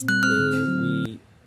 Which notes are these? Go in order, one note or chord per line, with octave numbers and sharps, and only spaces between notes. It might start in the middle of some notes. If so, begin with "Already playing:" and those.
Already playing: A#2 C4
G3 F#6
C4 F6
D3
C4
F#3
D3